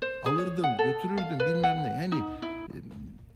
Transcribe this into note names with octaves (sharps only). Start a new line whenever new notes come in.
C5
G#4
C#5
F#5
A4
F5
B4
F#5
D#4
E4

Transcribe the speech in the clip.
alırdım, götürürdüm bilmem ne. Hani e,